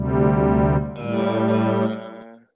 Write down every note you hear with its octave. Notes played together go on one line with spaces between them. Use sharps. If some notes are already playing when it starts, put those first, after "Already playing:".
Already playing: D2 C3 G3
A2 G3